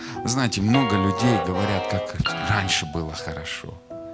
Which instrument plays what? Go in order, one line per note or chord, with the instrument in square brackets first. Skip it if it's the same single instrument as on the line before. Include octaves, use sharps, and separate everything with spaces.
[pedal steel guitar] A#4 C#5 F5
[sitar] C3 F#3 G3
G#2 B3 C4
[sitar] C#3 E3 B3 [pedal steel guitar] G5 F6